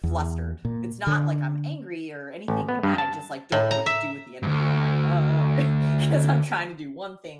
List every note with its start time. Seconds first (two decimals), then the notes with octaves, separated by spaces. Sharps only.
0.04 E2
0.65 A#2
1.07 D3
2.48 A1
2.69 B3
2.83 G2
2.98 A5
3.52 A2
3.71 A#5
3.86 E5
4.43 D2 G2